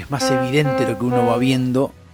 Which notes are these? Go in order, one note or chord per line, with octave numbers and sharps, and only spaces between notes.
C4
C4
B3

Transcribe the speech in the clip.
es más evidente lo que uno va viendo